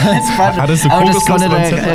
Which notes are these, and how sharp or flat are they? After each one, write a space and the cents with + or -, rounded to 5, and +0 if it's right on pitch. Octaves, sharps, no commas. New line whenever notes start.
A5 +0
A5 -15